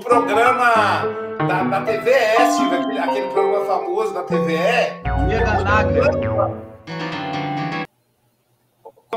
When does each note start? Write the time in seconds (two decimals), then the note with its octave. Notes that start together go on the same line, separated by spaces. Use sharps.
0.12 C#4
0.33 G#5
0.46 E6
0.75 G#2
1.03 A3
1.40 D#3
1.60 B2
1.87 E5
2.36 D4 E5 F5 G5 C6 D6
2.57 C4 C#4 G7
3.07 C5 A#5
3.36 G4 A4 G5
4.30 F3 B4 C#6
5.05 A#1 F#2 C#3 F#5
5.38 B1 A#5 A6
5.69 D2 B3 C#5
6.22 A2
6.87 E3 F#3 F#4
6.99 B3 C4 D#4 F4 G4 B4
7.12 F#2 D3 F4 E5 G5
7.33 D3 F3 G3 C4
7.57 E3 G#3 F#4 G4
7.71 G3 A3 E4 C#5 E5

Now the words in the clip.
programa da, da Silvio, aquele, aquele programa famoso da TVE. Leda Nagler. O